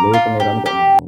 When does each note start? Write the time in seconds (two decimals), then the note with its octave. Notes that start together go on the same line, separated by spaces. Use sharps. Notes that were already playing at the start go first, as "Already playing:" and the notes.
Already playing: A#5 D6
0.14 F4
0.40 G4
0.66 G4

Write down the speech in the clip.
Lalu pangeran kok ngono.